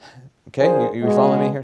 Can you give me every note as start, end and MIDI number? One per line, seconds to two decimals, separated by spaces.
0.60 0.87 53
0.60 0.87 62
0.60 0.87 68
0.60 0.87 70
0.60 0.87 72
1.01 1.48 47
1.01 1.48 56